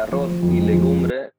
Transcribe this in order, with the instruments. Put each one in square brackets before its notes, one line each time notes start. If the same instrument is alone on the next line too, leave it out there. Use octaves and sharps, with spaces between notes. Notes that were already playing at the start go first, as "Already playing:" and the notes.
[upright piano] F3
F3
F2
G#3
F3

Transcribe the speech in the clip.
arroz y legumbre,